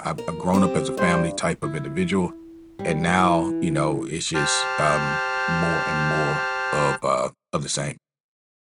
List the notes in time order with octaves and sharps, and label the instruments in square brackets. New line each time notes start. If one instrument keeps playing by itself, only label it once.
[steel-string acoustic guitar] A#4
C4 G4
[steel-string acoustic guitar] G2 [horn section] G3 C5
[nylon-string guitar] E4
G3
E3
[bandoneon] G4 C5 A5 F6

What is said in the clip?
I've, I've grown up as a family type of individual. And now, you know, it's just um, more and more of uh, of the same.